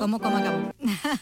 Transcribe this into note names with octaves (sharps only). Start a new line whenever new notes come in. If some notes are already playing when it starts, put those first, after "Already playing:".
E3 G3 A#3 D4 G5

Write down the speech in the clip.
¿Cómo, cómo acabó?